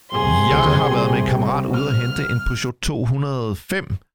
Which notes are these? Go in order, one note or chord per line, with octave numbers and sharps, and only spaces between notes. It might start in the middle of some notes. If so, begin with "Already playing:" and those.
C2 G#4 C6
F6